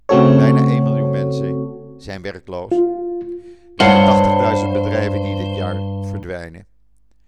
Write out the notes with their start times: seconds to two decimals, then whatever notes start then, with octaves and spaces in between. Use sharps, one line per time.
0.09 C#3 A3 C4 F#4 A4 C#5
2.72 F4
3.80 G2 C5 C#5 F5 F#5